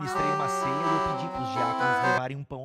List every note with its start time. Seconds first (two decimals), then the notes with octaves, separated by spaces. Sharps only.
0.05 F#4
0.14 F#3 G4
0.38 F#3
0.61 E4
0.85 F#3
1.08 C4
1.32 C4
1.55 E4 A4
1.79 B3 B4
2.03 F#3 C5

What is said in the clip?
ministrei uma ceia e eu pedi pros diáconos levarem um pão.